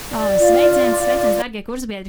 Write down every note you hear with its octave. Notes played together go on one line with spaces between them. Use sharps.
D5
F4
D5
F4